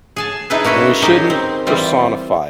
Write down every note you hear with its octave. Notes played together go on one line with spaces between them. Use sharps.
G#4 G#5 A5
D#4 E4 G#4 A4 B4
A#3 C#4 F#4 B4 E5
F#3 D#4 G4 G#4 A#4
C4
E3 G3 C4 F4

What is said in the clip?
and we shouldn't personify